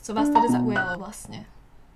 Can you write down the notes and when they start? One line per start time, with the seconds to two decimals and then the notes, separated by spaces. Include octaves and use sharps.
0.17 D4
0.35 A#5
0.49 B2
0.76 F#6